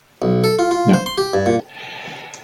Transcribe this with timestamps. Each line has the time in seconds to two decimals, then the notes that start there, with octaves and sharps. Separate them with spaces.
0.22 B1
0.44 A4
0.59 F4
0.71 F4
0.94 C5
1.06 C6
1.18 G4
1.34 G2
1.46 A#2